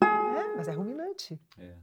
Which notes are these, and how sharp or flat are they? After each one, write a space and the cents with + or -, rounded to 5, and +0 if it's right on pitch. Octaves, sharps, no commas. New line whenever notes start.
G#4 +30